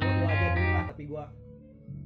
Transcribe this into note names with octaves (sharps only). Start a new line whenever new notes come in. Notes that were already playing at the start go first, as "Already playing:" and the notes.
G2 C4 D#4
C#4 F4
F2
D#4 G4